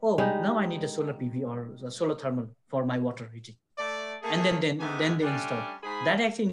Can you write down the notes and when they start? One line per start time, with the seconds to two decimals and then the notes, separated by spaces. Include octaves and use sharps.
0.18 G3 G#3 D#4
3.78 A3 D5
4.22 A3 A#3 G#4
4.80 G#2 G#3 A3 B3 G4 G#5
5.22 G3 A3 C#4 D4
5.83 G#2 G#4 B5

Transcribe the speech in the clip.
oh now i need a solar pv or a solar thermal for my water heating. And then then then they install. That actually